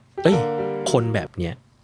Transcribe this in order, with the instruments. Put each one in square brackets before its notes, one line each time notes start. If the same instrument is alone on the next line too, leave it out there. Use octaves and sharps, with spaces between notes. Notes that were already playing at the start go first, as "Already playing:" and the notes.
[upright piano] G4
A4
D3 A#3 A#4
G3
F#3